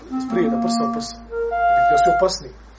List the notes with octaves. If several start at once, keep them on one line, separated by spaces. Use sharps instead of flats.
C4
A#3
A#4
F5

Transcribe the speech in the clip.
sprijeda, prsa u prsa. Jer vidi ga si opasniji,